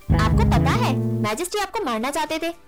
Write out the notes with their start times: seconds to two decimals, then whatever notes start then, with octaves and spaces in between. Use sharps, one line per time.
0.10 G#1 D#2 C3 E3
0.31 G#1 C#2 G#3
0.56 E2 C#3 E3
0.74 A#2 A3